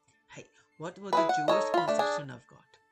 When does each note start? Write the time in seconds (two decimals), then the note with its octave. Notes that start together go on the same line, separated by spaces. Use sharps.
1.13 E4 G#4 B4
1.29 F#5
1.48 D#4 A4 C#5 D#5
1.74 F4 B5
1.88 A3 D4
1.99 D4 G#4